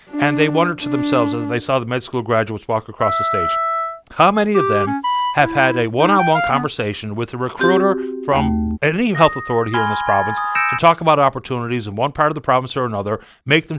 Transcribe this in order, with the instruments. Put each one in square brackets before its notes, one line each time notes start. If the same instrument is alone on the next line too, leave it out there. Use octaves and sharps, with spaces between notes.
[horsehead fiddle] D4
D4
[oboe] E5
[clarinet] G4
C#4
B5
E4
D#4
G5
F5
B3
[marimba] C4 F#4 G4
D#2 A3
[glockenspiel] D#6 A#6
G#5 B5 C6 F6 G#6 G7
G#5 G#6 A6
D#6
E6 G6 A#6 C#7 D7 E7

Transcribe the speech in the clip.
and they wondered to themselves as they saw the med school graduates walk across the stage, how many of them have had a one-on-one conversation with a recruiter from any health authority here in this province to talk about opportunities in one part of the province or another, make them